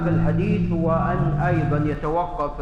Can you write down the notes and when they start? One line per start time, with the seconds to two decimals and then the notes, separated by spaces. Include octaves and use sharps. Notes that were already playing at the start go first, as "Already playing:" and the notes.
Already playing: E3
0.09 A1
0.44 F3
0.79 C2
1.14 D3
1.48 A1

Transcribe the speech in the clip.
في الحديث هو أن أيضا يتوقف